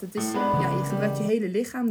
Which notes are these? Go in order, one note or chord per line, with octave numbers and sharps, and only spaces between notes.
A2
G#3 B3 D4
C#3 E3
G3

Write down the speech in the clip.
Dat is, ja, je gebruikt je hele lichaam.